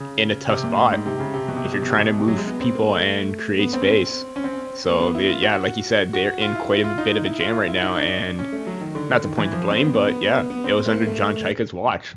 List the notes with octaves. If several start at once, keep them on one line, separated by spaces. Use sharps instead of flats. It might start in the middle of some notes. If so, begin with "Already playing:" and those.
Already playing: C#3
C3
A#2
A2
G#2
C3
C#3
C3
B2
C3
B2
C3
B2
C3
B2
C3
F#3
G#3
B3
C4
A#3
A3
B3
C4
C#4
C4
C#4
C4
A#3
B3
E4
F4
F#4
F#4
F4
E4
E4
F4
D#4
E4
F4
E4
E4
D#4
D4
C#4
A3
F#3
D#3
D3
D#3
E3
F3
C4
B3
B3
B3
B3
B3
C4
A3
A#3
A3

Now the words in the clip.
in a tough spot if you're trying to move people and create space. So they, yeah, like you said, they're in quite a bit of a jam right now, and not to point the blame, but yeah, it was under John Chayka's watch.